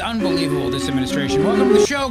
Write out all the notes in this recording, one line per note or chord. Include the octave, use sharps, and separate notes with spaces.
C#4 F4
F#4
F4
F#4
C4
G3 C#4
G4
G#3
F#4
G#3
A3 G#4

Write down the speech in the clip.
unbelievable, this administration. Welcome to the show.